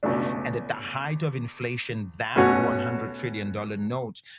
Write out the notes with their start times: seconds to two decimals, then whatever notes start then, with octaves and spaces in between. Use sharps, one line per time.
0.03 C#2 B2 A3 D4
2.36 B2 A3 C#4 F#4